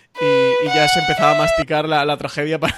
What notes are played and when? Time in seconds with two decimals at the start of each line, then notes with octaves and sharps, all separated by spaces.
0.17 B4
0.69 F#5
1.20 E5